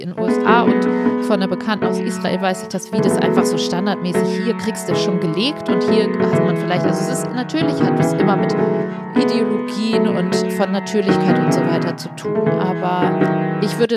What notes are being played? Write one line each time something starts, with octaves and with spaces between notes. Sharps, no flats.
A3
G#3 B3
F#3 A3
G#3 B3
G#3 B3
G#3 B3
F#3 A3
A3
E3 G#3
B3
F#3 A3
F#3 A3
G#3 B3
F#3 A3
E3 G#3
G#3 B3
F#3 A3
F#3 A3
E3 G#3
E3
D#3 F#3
C#3 E3
B2 D#3
C#3 E3
D#3 F#3
A3
G#3
F#3 A3
G#3 B3
F#3 A3
F#3 A3
D#3 F#3
B2 D#3
C#3 E3
G#3
A3
E3 G#3
D#3 F#3
D#3 F#3